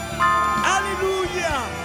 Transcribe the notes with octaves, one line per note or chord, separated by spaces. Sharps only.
C6 D#6 F6 A6